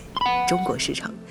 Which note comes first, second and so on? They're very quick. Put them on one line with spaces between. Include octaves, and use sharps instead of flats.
C6 B5 F#5